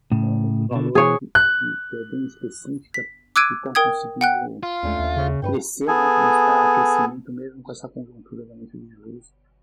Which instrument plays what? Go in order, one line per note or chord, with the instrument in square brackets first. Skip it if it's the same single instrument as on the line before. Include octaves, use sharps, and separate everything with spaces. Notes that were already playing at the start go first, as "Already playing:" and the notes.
[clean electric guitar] A2 C#3
B2 D3
[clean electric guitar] B2 E3 [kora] G#4 C#5
[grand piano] F#6
[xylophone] B6
D6 E6 F#6 G#6 D7 D#7
A#4 G5 D#6 G#6
F#5 G5 F#6
[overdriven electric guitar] F4
[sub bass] D#2 [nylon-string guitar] A3 C#4 D4
[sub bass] D#2
[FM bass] C#3
[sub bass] G2 [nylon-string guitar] B4 C#5 G5
[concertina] B3 G#4 A4 G#5